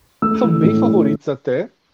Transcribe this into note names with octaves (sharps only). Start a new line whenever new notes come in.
A3 E6
E3
A2
A2